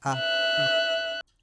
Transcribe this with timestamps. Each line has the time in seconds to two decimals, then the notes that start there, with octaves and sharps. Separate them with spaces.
0.14 E5 F#6